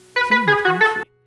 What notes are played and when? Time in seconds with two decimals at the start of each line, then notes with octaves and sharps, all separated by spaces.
0.16 B4
0.31 B4
0.47 G#4
0.65 F#4
0.81 A4